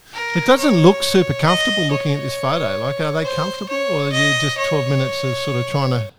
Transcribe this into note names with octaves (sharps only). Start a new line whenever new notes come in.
A#4
C#5
D#5
C#5
C5
C#5
D#5
C#5